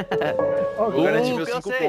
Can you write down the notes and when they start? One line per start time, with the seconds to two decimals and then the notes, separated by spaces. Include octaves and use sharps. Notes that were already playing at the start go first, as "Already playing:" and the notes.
Already playing: C#5
0.11 A4
0.26 C5
0.39 C#5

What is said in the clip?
Vou garantir meus eu cinco sei.